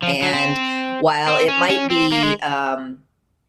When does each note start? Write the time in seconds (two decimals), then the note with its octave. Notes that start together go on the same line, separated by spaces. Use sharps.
0.02 F3
0.22 F#3
0.33 C4
1.28 C4
1.48 C#4
1.70 C#4
1.90 C4
2.12 A#3
2.23 G#3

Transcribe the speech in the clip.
And while it might be, um,